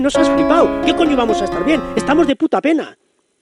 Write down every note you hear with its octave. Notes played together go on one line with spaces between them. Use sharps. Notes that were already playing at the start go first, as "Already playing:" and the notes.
C#4 E4
E4
G#3
F4
C4
F4
F3
C4
F3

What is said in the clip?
No has flipado. ¿Qué coño vamos a estar bien? Estamos de puta pena